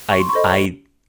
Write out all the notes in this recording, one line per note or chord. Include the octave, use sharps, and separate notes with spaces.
C#6
C6
B5 C#6
A4 C5 D#5